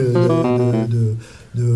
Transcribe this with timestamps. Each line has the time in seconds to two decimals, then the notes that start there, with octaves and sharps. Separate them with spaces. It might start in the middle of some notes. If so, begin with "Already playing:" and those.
0.15 F3
0.29 E3
0.44 B2
0.59 B2
0.73 A2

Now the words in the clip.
de, de, de,